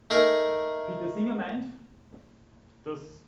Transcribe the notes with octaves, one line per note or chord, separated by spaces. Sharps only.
A3 D#4 G#4 A#4